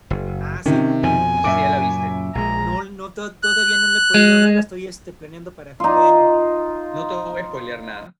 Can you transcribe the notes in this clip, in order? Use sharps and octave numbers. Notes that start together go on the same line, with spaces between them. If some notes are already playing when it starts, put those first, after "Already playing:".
F#1
C3 D#3 C#4
F2 B2 F3 G#5
F#2 A#2 C#3 E5 D6
A#1 G#3 A#5
F#6
G#3
D#4 F4